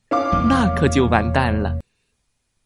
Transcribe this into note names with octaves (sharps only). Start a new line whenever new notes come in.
C#4 F5 D6
F1 E2 A#3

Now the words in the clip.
那可就完蛋了。